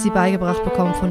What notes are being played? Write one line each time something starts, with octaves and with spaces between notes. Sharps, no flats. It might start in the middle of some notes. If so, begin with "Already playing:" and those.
Already playing: A3
A3
B3
D4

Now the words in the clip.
sie beigebracht bekommen von